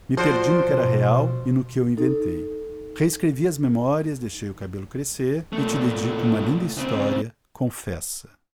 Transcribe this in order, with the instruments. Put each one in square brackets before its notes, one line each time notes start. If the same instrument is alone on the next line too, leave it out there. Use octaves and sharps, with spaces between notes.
[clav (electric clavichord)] F3 F#4 D5 [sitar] C5
[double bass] B2
[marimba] D#4 A4
[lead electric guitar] A#2 A3
C#3 C4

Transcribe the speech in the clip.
Me perdi no que era real e no que eu inventei. Reescrevi as memórias, deixei o cabelo crescer e te dedico uma linda história confessa.